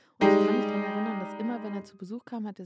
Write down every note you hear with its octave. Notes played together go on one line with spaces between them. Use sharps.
G3 G#3 D#4 G4